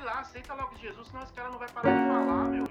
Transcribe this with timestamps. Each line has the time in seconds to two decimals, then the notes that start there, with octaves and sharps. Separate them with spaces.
1.83 A#3 C#4 F#4